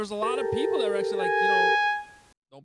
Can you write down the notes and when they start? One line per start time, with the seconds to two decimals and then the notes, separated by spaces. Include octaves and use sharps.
0.22 G4 A4 A#4
1.21 G#5